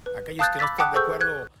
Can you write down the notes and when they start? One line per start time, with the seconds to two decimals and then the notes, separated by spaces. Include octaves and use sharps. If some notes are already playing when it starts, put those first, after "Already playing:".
0.06 B4
0.39 F5 A5 D#6 F#6 G6 A6
0.59 B5 D6 E6 A6 B6
0.78 F#5 G5 A5 D6 D#6 F#6
0.94 G#4 A4 C5 C#6 E6 G6
1.21 F#6 G#6